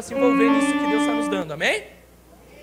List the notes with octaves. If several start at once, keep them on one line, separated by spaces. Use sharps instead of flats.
C#4
D4
D4